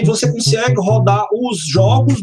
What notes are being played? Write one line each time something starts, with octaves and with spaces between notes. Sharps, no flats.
D#3
D3
C#3
C3
B2
A#2
A2
A#2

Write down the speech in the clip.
E você consegue rodar os jogos